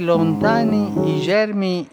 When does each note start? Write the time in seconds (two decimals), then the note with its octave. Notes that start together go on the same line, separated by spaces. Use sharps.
0.14 G#2
0.41 D#3 F#3 C#4 G#4
0.68 G#2
0.96 D#3 F#3 C#4 G#4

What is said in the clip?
lontani i germi